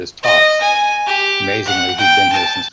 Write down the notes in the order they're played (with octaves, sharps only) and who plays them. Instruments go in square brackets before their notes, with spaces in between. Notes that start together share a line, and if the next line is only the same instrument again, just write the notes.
[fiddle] D#5
G#5
G4
F#5
G5
A5